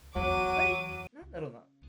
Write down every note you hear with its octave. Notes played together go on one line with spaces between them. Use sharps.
E2 F#3 D6 D#7